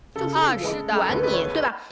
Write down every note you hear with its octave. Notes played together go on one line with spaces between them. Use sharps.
C#3 A4
G#3
A4
D2 B4
B4
C#5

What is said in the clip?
就说我管你对吧？